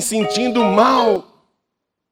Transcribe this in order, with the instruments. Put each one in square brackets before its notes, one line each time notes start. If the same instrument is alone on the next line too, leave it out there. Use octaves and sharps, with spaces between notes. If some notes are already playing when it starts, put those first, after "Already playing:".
[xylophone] G#4 D#5 F#5
A#4 D#5 F#5 A#5 D#6
G#5 C#6
A#4 C#5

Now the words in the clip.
sentindo mal,